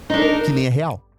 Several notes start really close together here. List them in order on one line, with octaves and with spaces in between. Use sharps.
D#4 D4 A4 A#4